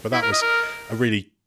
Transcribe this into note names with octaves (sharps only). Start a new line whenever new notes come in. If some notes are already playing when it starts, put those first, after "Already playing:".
E4
A#4
D#5
A#4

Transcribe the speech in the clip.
but that was a really